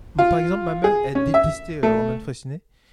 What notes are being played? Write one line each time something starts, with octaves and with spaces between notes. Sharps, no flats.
F4
G#4
C#4
E5
A3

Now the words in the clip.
Par exemple, ma meuf, elle détestait euh, Roman Fressinet